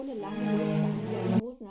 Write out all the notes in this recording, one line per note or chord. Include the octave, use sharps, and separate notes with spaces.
D#3 G#3 G#5
A#2 F#3 A3